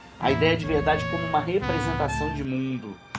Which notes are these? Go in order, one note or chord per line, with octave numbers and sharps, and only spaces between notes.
E2 A2 E3 A#3 E4
F1 B1 C#5
A#2
C#2 A2 F3 B3 C4
A3 A5